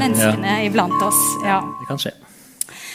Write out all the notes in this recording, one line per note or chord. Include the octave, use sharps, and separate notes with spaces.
A2 D3
C6 C#6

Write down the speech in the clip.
menneskene iblant oss. Ja. det kan skje.